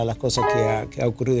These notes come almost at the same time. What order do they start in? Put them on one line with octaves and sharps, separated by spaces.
B5 G#4 D#5